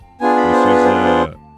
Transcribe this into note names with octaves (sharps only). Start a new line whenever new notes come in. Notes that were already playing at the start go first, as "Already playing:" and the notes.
B3 D4 F4 G#4 G#5
B5
C5
B4
C5
B4
C5